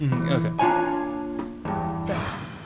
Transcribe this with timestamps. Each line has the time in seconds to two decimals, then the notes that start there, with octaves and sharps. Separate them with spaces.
0.12 E3
0.59 A#3 D4 F4 C#5 G#5
1.65 E2 G2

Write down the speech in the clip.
Mhm, okay. So